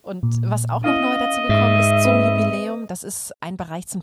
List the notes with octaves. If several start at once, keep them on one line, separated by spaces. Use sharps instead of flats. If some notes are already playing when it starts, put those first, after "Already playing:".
A#2
C#4 E4 D#5 F5
G#2 E5
C4 B4